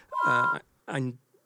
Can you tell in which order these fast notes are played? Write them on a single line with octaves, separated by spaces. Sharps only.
C6 B5 F6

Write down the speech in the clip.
äh, ein